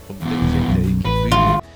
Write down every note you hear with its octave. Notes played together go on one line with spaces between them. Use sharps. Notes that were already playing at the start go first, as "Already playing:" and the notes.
E2 B2
D#1
B1 F#2
A1 B4
D#3 G#3 F4